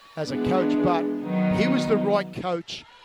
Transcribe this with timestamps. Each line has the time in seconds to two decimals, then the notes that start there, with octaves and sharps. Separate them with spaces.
0.24 E3 G#3 B3 D4
1.20 D#3 F#3 B3 D#4